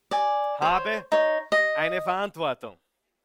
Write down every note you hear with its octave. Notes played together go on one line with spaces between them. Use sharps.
D5 G#5
C5 C#5
D#4 C#5
D#5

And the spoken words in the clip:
habe eine Verantwortung